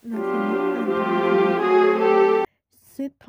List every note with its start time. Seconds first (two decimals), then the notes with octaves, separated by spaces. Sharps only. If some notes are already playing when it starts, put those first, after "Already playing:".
0.14 F#3 B3 D4 F4 G4
0.87 F3 A3 C4 F4 G4
1.61 F#3 A3 C4 F#4 G#4
1.97 G4 A4